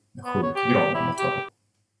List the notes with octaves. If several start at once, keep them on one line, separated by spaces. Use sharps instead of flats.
B3
C#5
G4
E4
G4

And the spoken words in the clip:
sjunker graden av motivation.